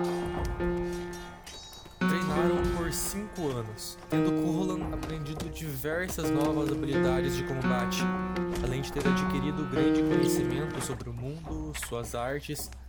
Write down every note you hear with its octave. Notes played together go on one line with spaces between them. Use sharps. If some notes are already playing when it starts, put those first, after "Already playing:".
Already playing: F3
F3
F#3
F3
D#3
D#3
F3
F#3
F#3
F3
F#3
D#3
F3